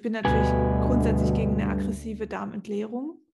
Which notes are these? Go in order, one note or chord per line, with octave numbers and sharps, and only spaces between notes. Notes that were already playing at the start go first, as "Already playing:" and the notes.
D2 G2 B2 D3 B4 G#5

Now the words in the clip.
bin natürlich grundsätzlich gegen eine aggressive Darmentleerung